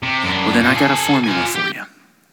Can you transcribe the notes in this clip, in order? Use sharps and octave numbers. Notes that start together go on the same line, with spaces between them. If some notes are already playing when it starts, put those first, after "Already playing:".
C3
F#2 D4
A#2
G#4 A4
F4 G#5
G4